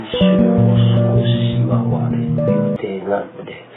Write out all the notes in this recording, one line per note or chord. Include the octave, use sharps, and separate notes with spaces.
B4
F#3 D5
A#3
A#2
A#2
A#3 D5
B2
A#3
B2
A#3
D#3
A#3
D#3
D5
G#3 B4